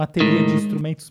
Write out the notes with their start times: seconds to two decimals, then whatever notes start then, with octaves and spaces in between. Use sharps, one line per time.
0.20 A2 D#3 G#3